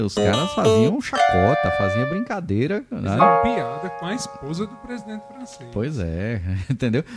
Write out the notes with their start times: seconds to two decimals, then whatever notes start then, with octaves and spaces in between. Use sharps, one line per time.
0.17 G#2
0.33 D4
0.65 A3
1.15 D5 F5 F#5 G6
3.19 A#4 C#5 F5 G#5 C#6 D#6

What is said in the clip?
Os caras faziam chacota, faziam brincadeira. Fizeram né? piada com a esposa do presidente francês. Pois é, entendeu?